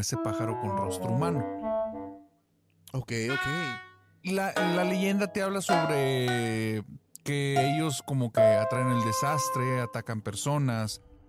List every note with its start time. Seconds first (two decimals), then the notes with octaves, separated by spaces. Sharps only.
0.14 E4
0.49 B2
0.67 G3
0.85 F#2
0.99 F#3
1.18 F2
1.34 G2
1.62 A3
1.92 G2
3.29 F#4
4.56 E3 G#3 D#4 G#4
5.69 C#4 E4 F5
6.28 F#4
7.56 F5
8.37 C5 E5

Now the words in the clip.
ese pájaro con rostro humano. Ok, ok. La, la leyenda te habla sobre que ellos como que atraen el desastre, atacan personas,